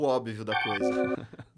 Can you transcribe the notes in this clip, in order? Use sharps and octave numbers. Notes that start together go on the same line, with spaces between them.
F#5 G5 A5 C#6 D6 G6
C4 F#4 D5